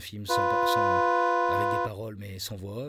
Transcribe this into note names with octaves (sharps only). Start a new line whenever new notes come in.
F4 B4